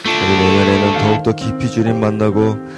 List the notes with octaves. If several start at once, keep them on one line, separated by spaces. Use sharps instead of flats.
A3 D4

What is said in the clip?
우리 내년에는 더욱더 깊이 주님 만나고